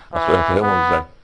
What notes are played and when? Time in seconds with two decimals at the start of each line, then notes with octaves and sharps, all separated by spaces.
0.13 E3
0.61 B3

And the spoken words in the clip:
اصل أفهمهم إزاي.